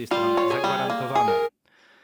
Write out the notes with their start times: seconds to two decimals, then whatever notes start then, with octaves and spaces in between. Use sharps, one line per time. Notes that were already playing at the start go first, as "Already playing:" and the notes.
0.11 G3 F4
0.37 C#5
0.50 G#4
0.64 G3
0.90 A#3
1.15 G#4
1.28 A#4